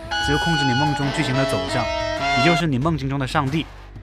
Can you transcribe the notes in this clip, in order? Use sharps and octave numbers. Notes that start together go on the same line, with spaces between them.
G#5 F#6
G2 A3
C#3 E5
D#4 E5
C#3 F5